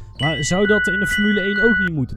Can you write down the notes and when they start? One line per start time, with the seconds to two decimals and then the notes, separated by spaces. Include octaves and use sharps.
0.20 B6 F#7
0.65 F#6
1.11 B6 F#7
1.56 F#6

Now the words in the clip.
Maar zou dat in de Formule 1 ook niet moeten?